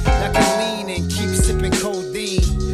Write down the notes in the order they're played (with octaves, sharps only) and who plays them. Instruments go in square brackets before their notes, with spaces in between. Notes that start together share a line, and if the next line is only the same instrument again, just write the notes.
[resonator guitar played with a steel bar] A#3 C4 C5 F#5 G5
F2 F#3 C#4 C#5 E5 G5
G#4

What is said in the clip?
That can lean and keep sipping codeine.